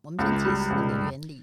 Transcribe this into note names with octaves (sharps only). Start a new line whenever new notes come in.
C#2
G3
C#2